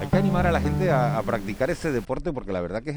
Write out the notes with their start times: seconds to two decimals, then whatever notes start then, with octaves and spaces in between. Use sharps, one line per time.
0.13 D3 G3
0.39 D#2
0.65 D3
0.90 D3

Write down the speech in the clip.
Hay que animar a la gente a, practicar ese deporte porque la verdad que es